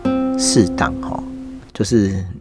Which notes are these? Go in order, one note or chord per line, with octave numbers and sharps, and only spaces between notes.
C4